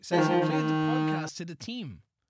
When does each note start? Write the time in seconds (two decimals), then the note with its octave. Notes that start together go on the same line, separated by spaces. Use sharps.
0.12 F3
0.17 D#3
0.29 F3
0.41 D#3
0.52 D#3